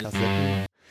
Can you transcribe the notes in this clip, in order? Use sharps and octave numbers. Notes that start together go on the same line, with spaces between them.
G2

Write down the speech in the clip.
Kassetten